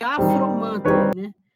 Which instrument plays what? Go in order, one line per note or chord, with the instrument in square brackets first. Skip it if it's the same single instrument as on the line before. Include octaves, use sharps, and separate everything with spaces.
[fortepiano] D#3 G3 C4
D#3 G3 C4 B4 C#5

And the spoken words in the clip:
afromantras, né?